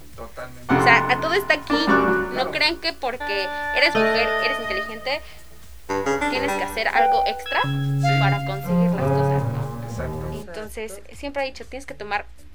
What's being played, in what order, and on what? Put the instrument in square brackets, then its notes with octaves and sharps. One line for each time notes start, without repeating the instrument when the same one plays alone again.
[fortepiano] A#1 F2 C3 F#5 C6
D4 A#4
F#2 G3 D5 C#6 F#6
F#3
[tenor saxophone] D4
[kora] A3 [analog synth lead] D#5
[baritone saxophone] G2
C#3
D4
G2
G3
[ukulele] B4 G5
[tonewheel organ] E6 G#6
C#3
[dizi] F5
[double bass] F3
C#3
A#2
D#2